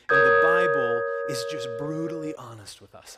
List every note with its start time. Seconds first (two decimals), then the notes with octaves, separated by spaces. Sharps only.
0.09 A#4 C#5 D#6 G6 G#6